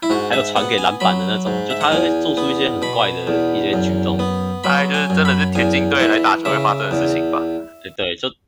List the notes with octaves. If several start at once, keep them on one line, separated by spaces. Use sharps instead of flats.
E4
G#2 F#4
E5
B3 F#5
G#5
F#3 B5
G#2
E5
F#5
E2 G#5
B3
B2 B5
E2
F#2
B3
F#3 B5
G#5
F#2
B5
E2 G#5
E3 E5
C#3 E5
E2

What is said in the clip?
还有传给篮板的那种，就他会做出一些很怪的一些举动，大概就是真的是田径队来打球会发生的事情吧？对对，就